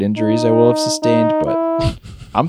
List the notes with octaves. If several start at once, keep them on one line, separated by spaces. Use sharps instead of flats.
D#4
D#4
E4